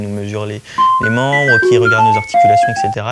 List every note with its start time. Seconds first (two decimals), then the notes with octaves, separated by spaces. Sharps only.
0.78 C6
1.03 F#6
1.33 B6
1.48 G6
1.62 F#4
1.85 F6
1.98 A5
2.14 C#7
2.34 F5
2.63 G#6
2.77 G5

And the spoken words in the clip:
nous mesure les, les membres, qui regarde nos articulations, etc.